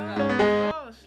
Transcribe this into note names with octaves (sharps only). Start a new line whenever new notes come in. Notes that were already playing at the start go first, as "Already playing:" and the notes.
Already playing: G#2
G#2 C#4
B3
G#3 G#4